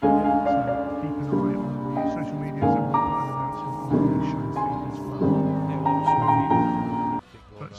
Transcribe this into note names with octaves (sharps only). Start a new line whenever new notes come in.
D2 D3 G#3 F5 G#5
F5 G#5
D5 F5
D5 F5
A#1 A#2 G3 A#3
D#5 G5
G#1 G#2 D#3 A#3 F5 G#5
A#5 D6
D2 C3 D#3 G3 C4
G#5 C6
G#1 G#2 D#3 G3 C4
G5 A#5
G5 A#5
C6
G5 A#5
A#1 A#2 F3 A#3 G5 A#5